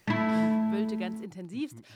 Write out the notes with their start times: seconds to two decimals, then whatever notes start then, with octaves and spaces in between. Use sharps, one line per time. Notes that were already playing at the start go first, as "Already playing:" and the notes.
0.07 A3 E4